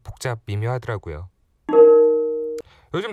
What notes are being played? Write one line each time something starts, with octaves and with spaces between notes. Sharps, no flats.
D#4 A#4